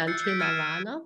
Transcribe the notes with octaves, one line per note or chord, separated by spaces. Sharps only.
E6 F#6 G6 A6 C7 C#7
G6 B6 D7
F6 G#6 A6 C#7 D#7 E7